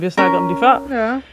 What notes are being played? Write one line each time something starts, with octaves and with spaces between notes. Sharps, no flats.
C#4 A#4